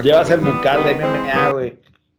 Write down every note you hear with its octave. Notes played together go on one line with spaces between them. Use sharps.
C3 E3 A3
E3 G3 B3
C3 D#3 G3 B3
E3 G#3 C4
C3 D#3 G#3 B3